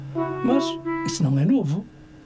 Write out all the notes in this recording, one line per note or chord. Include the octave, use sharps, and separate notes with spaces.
E4 F#4
E4
E4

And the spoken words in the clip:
Mas isso não é novo.